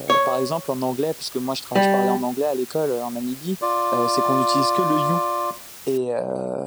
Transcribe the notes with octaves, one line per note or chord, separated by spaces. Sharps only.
C#5
G3
F4 D5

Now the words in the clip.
par exemple, en anglais, parce que moi je, je parlais en anglais à l'école en Namibie, c'est qu'on n'utilise que le you. Et,